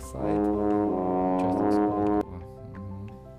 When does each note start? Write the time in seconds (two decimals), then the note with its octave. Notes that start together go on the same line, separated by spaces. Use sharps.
0.19 G#2
0.53 G#2
0.86 F#2
1.54 G#2
1.87 G#2